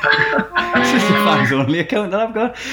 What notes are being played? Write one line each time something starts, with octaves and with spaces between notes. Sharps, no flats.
A4
F4
B3 G4
G#3 C#5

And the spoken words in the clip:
it's just a fans only account that I've got.